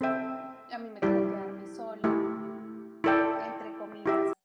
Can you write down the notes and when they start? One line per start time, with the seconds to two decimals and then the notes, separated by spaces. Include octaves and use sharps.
0.01 C4 A4 E5 G5
1.02 G3 E4 G4 D5
2.04 A3 E4 G4
3.04 E4 A4 D5 G5
4.06 E4 G4 E5